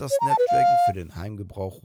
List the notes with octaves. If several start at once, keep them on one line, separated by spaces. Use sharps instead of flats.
C#5
A#5
A5
B4
F5